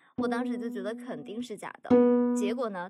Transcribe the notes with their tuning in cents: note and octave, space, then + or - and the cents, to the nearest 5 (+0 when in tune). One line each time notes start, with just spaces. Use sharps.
B3 -20
B3 -20